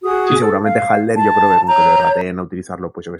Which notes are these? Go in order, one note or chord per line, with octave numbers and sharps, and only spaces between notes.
F#4 G#4 D#6
A4
F5
A5
C#5 A#5 G6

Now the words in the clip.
Sí. Y seguramente Halder, yo creo que con que lo errateen a utilizarlo, pues yo que